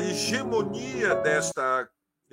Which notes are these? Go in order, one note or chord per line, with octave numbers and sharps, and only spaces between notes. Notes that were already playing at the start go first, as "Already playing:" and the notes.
Already playing: A2 G#3
D4
A2
D2
C#3
G#3
D2
F#2 C#5 E5
E3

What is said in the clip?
hegemonia desta